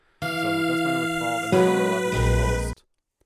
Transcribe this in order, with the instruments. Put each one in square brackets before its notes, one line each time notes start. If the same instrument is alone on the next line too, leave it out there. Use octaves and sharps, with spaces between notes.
[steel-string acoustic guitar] E3 [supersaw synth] F5
[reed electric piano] F#3 [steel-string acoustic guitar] G#3 A#3 C#4 [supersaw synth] B4
[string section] A#1 [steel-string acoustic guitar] G#3 C4 A#4